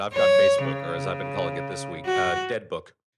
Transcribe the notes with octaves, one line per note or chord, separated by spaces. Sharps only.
C#5
C#3
F#4